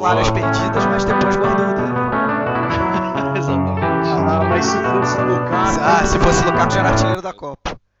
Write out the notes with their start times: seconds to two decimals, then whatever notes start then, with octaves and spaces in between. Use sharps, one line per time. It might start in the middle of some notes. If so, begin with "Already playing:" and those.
0.09 A2
0.42 A2 C#4
0.59 A3
0.76 G3 B3
1.10 G3 B3
1.44 G3 A3
1.79 B2 B3
1.96 B3
2.12 A3 C#4
2.29 D4
2.46 B2 F#4
2.55 E4
2.63 D4
2.70 E4
2.80 F#3
3.15 C#3
3.48 F#2
3.77 A4
3.82 E3 G4
4.17 F#2
4.42 G4
4.51 A3 F#4
4.68 G4
4.84 B2 F#4
5.02 D4
5.18 B2 D4
5.53 A3 E4
5.87 G3 F#4
6.21 E3 G4
6.32 F#4
6.42 G4
6.54 A2 B3
6.72 D4
6.83 C#4
6.88 A2 D4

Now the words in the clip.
claras perdidas, mas depois guardou o dele. Exatamente. Ah, mas se fosse o Lukaku... Ah, se fosse o Lukaku já era artilheiro da Copa.